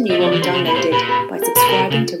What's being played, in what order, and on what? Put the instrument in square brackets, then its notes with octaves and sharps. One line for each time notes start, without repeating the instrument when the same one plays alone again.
[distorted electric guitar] A3 [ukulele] D#5
[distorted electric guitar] F#3
[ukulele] D5
[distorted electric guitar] E3
[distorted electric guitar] D3 [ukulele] C5
[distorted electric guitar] C#3
B2
[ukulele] B4
[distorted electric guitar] A#2 [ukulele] C5
[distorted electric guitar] A#2 [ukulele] B4
[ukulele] B4
A#4
[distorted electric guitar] A#2 [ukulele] B4
[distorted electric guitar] B2 [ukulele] A#4
[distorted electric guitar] C3
C#3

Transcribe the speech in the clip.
new one downloaded by subscribing to